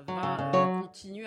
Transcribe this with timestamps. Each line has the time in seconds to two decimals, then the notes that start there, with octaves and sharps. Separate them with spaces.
0.08 F#3
0.23 C#3
0.38 C#3
0.53 F#3 C#5